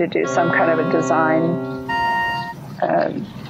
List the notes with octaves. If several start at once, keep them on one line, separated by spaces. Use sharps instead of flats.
C3 C#4
F4 A#5